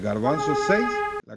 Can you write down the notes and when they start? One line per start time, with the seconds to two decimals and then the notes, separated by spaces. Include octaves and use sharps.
0.24 G#4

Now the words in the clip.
garbanzo 6, la